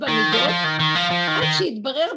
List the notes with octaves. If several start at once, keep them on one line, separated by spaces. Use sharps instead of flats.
D#3
F3
F3
D#3
D#3
F3
F3
D#3
D#3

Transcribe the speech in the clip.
במידות, עד שהתברר,